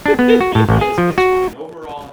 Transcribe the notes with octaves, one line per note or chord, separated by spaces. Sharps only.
D4
B3
F#4
A2
A1
G#4
F3
F#4